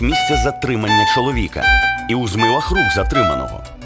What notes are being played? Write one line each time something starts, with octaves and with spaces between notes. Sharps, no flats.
F#5
A5
G5
A5
G5
E5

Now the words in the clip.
місця затримання чоловіка, і у змивах рук затриманого.